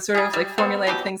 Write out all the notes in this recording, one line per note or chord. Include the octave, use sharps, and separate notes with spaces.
G3 G#4
G3
G3 B3 C4
B2 F#3 G4